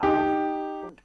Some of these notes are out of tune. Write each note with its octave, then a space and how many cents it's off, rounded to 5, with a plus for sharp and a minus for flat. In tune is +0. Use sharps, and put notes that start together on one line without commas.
D#4 -10 G4 +0